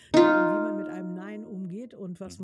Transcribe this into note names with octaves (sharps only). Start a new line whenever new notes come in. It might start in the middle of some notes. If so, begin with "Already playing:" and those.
D#4 F4